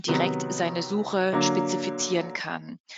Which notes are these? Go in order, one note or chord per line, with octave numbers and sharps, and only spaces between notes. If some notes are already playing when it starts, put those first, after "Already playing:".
C3 D#3 F#3 B3
D3 F#3 A#3